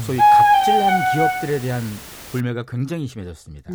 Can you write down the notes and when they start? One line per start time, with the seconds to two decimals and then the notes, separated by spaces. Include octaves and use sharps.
0.19 G#5
0.53 G5
0.88 F#5